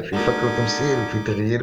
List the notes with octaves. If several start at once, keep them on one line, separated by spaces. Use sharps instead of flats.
D3 G#3 A#3 C#4 D#4 F#4 D6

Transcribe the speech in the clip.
في فكره تمثيل في تغيير